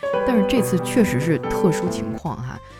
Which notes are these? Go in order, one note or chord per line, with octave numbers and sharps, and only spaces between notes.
C#5
G3 B4
B3
B2
G3
B3
B2
G3 A4
B3
A2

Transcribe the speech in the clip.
但是这次确实是特殊情况哈，